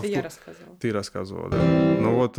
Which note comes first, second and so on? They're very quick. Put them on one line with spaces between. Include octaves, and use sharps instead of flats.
G3 E3 C4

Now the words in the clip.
в ту- рассказывала. Ты рассказывала, да? Но вот